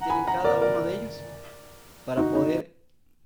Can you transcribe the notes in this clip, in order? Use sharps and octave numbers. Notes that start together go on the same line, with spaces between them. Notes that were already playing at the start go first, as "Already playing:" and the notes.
Already playing: F#5 A#5
G#5 B5
F#5 A#5
A#4 D5
A#4 D5
D#4 F#4
D#4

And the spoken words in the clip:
tienen cada uno de ellos para poder